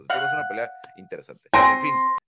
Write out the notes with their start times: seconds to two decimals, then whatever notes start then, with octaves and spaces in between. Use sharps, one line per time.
0.10 F5 F#5
1.54 C4 G5 G#5 C6 A#6